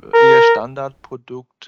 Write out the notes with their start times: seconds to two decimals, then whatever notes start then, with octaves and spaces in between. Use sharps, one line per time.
0.14 A#4